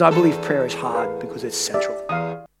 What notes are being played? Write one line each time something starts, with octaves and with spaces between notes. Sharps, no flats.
E2 A4
A#4 B4 F5
G4 D5 E5
E2 F5 D#6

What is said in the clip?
I believe prayer is hard because it's central.